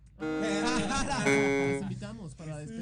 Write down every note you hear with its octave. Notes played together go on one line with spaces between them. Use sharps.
D#3
C#3